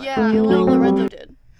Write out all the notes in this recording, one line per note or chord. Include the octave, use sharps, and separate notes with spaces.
A3
A3
F#3
C4
G3